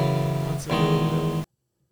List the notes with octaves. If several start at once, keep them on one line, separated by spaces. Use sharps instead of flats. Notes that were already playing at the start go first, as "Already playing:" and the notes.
Already playing: F#2 C#3 E3
E2 D#3 G#3